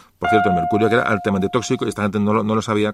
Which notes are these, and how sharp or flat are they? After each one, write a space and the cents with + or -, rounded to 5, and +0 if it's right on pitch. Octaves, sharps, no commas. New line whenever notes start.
F5 +25